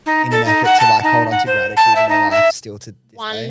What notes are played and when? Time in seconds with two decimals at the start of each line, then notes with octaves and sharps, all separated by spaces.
0.06 D#4
0.31 A4
0.46 D#4
0.65 F#5
0.80 A5
1.03 D#4
1.31 F#5
1.46 C5
1.77 A5
1.95 E5
2.09 D#4
2.31 E5